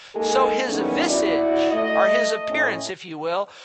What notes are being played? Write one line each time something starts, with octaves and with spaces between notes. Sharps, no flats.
G#3 A#3 D#4 G#4 A4
E2 G2 A#3 B3 C#4 D#4
E4 F#4 D5
A3 D#5
A2 C#4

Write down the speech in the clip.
So his visage, or his appearance, if you will,